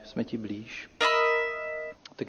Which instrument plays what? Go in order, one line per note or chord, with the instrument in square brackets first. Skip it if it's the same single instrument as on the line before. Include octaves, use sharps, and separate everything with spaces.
[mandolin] A#4 D#5 E5 B5